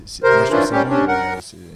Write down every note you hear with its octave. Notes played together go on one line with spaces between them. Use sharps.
C3 A#4 C5
E3 C#4 D4 E4 F4
G3 C#4 G4
C3 C#4 D4
A#4 F#5